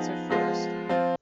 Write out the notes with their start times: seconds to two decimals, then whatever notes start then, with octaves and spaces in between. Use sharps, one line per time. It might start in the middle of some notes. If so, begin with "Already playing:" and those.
Already playing: F3 B3 D#4 G#4 B4
0.31 F3 G#3 B3 F4
0.89 F3 C4 F4